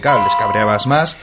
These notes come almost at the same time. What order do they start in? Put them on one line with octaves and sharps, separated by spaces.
B5 C6 F5